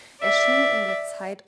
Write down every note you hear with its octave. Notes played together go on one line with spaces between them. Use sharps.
D5 E5